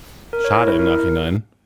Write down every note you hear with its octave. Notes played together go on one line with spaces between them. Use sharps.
A#4
C#5
E4
E4
A#4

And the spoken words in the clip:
schade im Nachhinein.